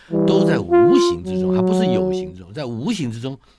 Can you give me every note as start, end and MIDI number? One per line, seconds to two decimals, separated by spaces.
0.12 0.59 52
0.12 0.59 55
0.71 1.13 65
1.25 2.32 54